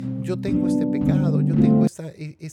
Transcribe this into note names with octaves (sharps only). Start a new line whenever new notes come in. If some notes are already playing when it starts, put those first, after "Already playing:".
Already playing: B2 G3 C4
F#3 B3 D4
D3 G3 C4
A3 C4 F4